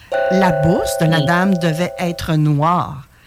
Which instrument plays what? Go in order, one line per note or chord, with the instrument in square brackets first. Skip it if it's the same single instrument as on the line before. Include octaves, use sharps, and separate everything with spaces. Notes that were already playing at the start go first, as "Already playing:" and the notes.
[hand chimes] C5 C#5 E5 G5 F#6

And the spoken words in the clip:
La bourse de la dame devait être noire.